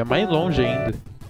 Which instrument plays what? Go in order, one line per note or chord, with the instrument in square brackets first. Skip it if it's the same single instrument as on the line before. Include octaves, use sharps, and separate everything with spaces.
[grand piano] F#3 F#4
D3
D5
E5
D3 D5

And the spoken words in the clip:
É mais longe ainda.